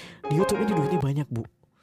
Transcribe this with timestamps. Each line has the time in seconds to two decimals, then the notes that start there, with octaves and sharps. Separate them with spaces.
0.24 C#4 G#4 G#5
0.39 C5 C6
0.48 G#5
0.54 F#3 A#4 A#5
0.71 G#4 G#5
0.85 G#4 G#5